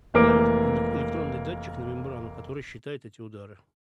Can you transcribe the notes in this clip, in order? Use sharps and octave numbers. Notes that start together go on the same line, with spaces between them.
F1 E3 A#3 A#4 D6 D7